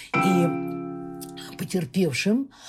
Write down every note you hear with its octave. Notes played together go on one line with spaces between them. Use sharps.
C#3 F3 G5 E6 D7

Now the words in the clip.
и потерпевшим.